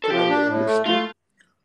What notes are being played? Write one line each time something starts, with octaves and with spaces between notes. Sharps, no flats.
A4
F3 G4
D4
A2
A3
A3 F4